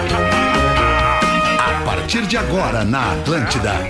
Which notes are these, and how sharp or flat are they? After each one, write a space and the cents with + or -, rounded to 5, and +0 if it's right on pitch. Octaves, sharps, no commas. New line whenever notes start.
D#5 +5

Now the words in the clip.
A partir de agora na Atlântida,